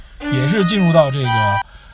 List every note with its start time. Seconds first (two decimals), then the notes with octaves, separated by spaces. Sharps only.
0.20 D4
0.57 D#5
1.24 G5 B5